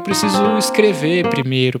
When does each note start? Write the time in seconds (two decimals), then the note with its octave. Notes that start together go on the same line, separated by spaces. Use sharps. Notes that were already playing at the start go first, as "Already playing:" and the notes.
Already playing: F4
0.11 D#4
0.23 D4
0.34 C4
0.45 A#3
1.24 A#3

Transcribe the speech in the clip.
preciso escrever primeiro